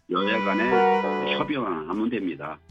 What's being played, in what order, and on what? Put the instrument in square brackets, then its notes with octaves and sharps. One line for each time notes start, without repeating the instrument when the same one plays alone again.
[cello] G3 B4
[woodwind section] F#4 A#4
D2